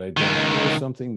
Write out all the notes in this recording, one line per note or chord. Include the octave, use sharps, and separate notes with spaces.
C#2 D#3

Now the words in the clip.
I don't hear something